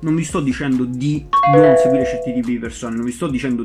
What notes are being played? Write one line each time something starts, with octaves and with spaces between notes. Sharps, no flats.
C#6
F5
B4
E5